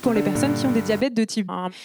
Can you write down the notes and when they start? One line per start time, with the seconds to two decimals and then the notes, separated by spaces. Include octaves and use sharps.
0.07 C3
0.15 D3 D4
0.35 G2 A#2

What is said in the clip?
pour les personnes qui ont des diabètes de type 1.